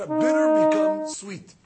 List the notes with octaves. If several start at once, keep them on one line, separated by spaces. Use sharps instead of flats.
D#4